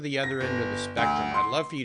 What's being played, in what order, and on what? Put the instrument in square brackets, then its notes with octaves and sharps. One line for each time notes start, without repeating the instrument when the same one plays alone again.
[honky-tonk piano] A#6
G1
D2
C6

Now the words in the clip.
the other end of the spectrum. I'd love for you